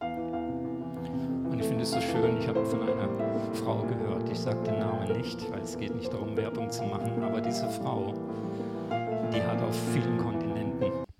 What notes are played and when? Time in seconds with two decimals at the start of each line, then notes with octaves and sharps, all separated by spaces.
0.01 E2 F5
0.17 E3
0.33 E2 F5
0.48 C3
0.64 E2
0.81 E3
0.96 E2
1.13 C3
1.29 F2
1.45 E3
1.60 A3
1.76 C3
1.92 F2 F5
2.08 E3
2.14 A4
2.23 A3 A#4
2.40 C3
2.55 A2 C5
2.72 A#3
2.87 A2 C5
3.03 G3
3.19 A2 E5
3.36 A#3
3.51 A2
3.67 G3
3.83 A#2
3.98 A3
4.15 A#2
4.30 F3
4.46 A#2 C5
4.62 A3 E5
4.78 A#2
4.88 G5
4.94 F3
5.09 E2 A#4
5.26 A#3
5.41 E2 A4
5.57 E3
5.73 E2
5.89 A#3
6.05 E2 C5
6.21 E3
6.37 A#2 A#4
6.52 A#3
6.58 F5
6.68 A#2
6.79 F5
6.84 G3
7.01 A#2 F5
7.17 A#3
7.22 E5
7.32 A#2
7.43 G3 F5
7.55 E5
7.63 A2 F5
7.80 G3
7.96 A#3
8.12 E3
8.28 A2
8.43 G3
8.59 A#3
8.74 E3
8.90 A#2 F5
9.07 A3
9.12 E5
9.23 A#2
9.34 D5
9.39 F3
9.55 A#2
9.70 A3
9.87 A#2
10.02 F3
10.18 E2
10.34 E3
10.50 E2
10.65 C3
10.81 C5